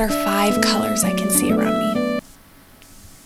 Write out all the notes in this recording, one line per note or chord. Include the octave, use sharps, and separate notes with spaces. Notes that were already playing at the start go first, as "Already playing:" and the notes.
D4 E5
B3
A3
F#3 D5
D4
B3
A3 E5
D5
E5
B3 D5